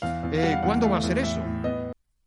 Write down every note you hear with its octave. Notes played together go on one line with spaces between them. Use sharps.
E2 F5
E2
F5
G3 F#5
F5
E2 F#5
A3 F5
E2
A2 E5
A2
B3 D#5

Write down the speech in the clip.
eh, cuándo va a ser eso.